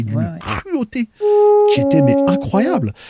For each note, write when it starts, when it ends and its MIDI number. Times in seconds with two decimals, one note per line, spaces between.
1.22 1.71 68
1.76 2.43 61
2.52 2.77 60